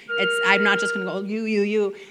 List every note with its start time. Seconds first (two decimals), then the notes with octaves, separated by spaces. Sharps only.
0.10 A#4 F6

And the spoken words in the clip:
It's, I'm not just going to go, you, you, you.